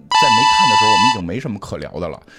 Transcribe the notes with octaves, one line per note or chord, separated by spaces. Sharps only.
A5 B5